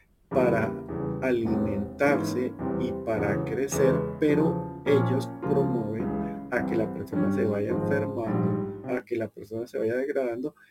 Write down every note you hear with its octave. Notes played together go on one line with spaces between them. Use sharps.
E2 C#3 G3 A#3 E4
E2 C#3 G3
E1 E2 C3
G#2 E3 A#3 C#4
E2 C3 G3 C4
E1 E2 C#3
E2 C#3 E3 G#3 C#4
E2 C#3 F3
A#2 F3 A#3 C#4
C#2 C#3 F3 A#3 F4
C#2 C#3 E3
C2 C3 E3
G2 G3 C#4
G#1 G#2 F3 G#3 C4
A#1 G#2 G3
C3